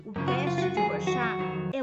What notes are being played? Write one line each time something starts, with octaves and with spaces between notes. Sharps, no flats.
F#2 C#3 F3
F#4
F4
F4
F4
F#4
F2 D#3 F#3 G#4
F#4
F2 D#3 F#3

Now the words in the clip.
o teste de Rorschach é